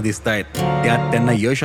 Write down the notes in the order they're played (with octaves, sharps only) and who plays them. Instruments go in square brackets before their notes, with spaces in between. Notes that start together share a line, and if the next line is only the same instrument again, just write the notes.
[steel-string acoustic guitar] A#2 D3 F#3 [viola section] F3 F5 A#5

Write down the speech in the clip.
दिसत आहेत त्यात त्यांना यश